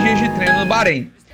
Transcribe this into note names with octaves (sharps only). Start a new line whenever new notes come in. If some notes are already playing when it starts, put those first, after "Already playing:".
Already playing: G#2 D#3 F#3 B3 D#4 G#5
G#5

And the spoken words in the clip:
dias de treino no Bahrein.